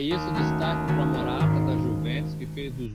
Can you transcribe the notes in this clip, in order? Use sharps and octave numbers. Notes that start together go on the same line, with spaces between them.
D#2
D#3 A3 C#4 F#4
D#2
D#3 A3 C#4 F#4
G#1
G#2 D#3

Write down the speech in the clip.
isso, destaque para Morata da Juventus, que fez os